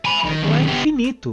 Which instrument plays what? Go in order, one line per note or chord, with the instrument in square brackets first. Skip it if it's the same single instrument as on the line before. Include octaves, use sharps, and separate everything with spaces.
[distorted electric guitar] G#5 B5
D#3
F#2 D#3
B3 G4